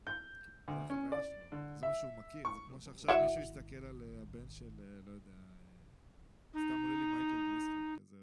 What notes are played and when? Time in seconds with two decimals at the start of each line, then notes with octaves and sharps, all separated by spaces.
0.07 G6
0.68 D2
0.90 C#4
1.12 D5
1.52 D3
1.83 E5
2.45 C#6
3.08 G#1 E4 F#4 E5
6.54 D#4